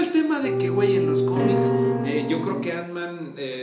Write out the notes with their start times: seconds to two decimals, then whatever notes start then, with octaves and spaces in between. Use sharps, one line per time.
0.44 B2 G4
1.36 C#3 A#3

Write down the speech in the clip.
es el tema de que, güey, en los cómics, eh, yo creo que Ant-Man, eh,